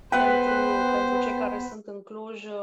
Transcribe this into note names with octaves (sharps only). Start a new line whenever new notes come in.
B3 B4 C5 F#5 G5